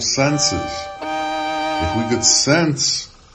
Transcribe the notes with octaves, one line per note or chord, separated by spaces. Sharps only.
D5 G5
D#4 G5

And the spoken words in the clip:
senses, if we could sense